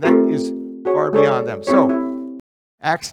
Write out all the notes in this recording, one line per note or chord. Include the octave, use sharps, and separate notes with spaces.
A3 C4 F4 G4 A#4
F#4 G#4 C#5
G#3 A4 C#5 D5
C4 E4 G4 C#5
E4